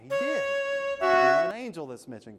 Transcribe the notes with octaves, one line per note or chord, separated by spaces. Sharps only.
C#5
C#4 F#4 E5